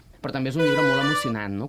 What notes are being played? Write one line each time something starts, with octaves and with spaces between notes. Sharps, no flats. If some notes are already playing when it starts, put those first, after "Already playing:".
B4
D5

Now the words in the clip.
però també és un llibre molt emocionant, no?